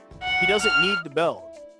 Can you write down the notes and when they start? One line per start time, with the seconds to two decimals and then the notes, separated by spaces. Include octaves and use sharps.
0.23 F#5
0.61 F6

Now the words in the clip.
He doesn't need the belt.